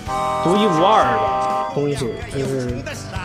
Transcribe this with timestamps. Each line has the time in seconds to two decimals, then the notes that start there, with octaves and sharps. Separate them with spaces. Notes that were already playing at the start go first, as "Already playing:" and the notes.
0.07 C4 D#4 G4